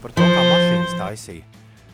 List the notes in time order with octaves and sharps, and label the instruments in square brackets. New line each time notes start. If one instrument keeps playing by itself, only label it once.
[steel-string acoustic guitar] F3 [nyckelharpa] C5